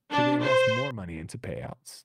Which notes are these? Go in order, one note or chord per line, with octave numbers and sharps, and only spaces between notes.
D4
C5